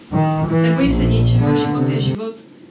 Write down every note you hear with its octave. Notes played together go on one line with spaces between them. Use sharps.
D#3
E3
A#1
D3
C3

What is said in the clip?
Neboj se něčeho, život je život,